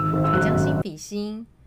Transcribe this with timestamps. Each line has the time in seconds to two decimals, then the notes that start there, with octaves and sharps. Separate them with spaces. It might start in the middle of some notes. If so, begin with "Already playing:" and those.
Already playing: G#1 E6
0.13 G#1
0.24 E6
0.33 F#2 F#6
0.53 F#2